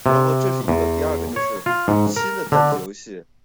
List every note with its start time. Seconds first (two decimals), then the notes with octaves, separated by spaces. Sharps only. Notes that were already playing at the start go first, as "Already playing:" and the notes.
0.06 C3
0.68 E2
1.36 C#5
1.66 F4
1.88 G#2
2.16 A#4
2.52 D3